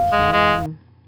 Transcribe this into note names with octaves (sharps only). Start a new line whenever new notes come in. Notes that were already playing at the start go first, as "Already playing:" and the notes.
Already playing: F5
G#3
G#3